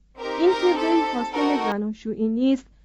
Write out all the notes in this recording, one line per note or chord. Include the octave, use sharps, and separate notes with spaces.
C4 D#4 G4 A#4
A#4
A4
C4 D#4 F#4 A4 A#4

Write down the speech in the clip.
اینکه وی حاصل زناشویی نیست